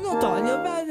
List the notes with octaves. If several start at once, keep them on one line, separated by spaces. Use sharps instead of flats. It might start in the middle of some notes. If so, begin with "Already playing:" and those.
D#2 A#3 A5
F5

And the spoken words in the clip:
notaio,